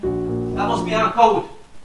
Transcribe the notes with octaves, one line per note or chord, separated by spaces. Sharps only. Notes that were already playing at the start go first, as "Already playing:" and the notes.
A#1 F#4
A#2
A#1
F3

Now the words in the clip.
That must be our code.